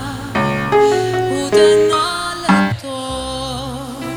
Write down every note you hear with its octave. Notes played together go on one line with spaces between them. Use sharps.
C#2
G#4
F#4
F#4
G#3
D#6
G2